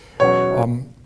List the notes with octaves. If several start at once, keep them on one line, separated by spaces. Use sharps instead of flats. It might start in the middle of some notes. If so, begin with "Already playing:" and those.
E2 B2 F#3 C#4 F#4 C#5